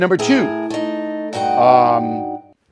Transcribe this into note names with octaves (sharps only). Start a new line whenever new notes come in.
A2 G#4 A#4 E5
A3 D#4
G2 D#4 F#4 F#5 G5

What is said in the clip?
number two. Um,